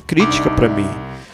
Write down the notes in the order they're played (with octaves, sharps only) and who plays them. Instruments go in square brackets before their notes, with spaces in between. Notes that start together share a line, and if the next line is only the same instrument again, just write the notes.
[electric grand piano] C2 [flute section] D4 D#4 E5 [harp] D6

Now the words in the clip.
crítica pra mim.